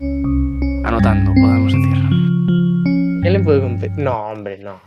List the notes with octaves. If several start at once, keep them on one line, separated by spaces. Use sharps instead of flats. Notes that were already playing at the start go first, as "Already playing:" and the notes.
Already playing: C#2 C#4
C2
C#4
G2
C4
C#3
F3
F3
C#4
G2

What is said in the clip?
anotando, podemos decir. ¿Quién le puede competir? No, hombre, no.